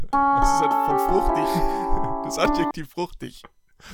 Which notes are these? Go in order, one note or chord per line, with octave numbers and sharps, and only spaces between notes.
C#4
A4
A4
G4
F4
E4
D4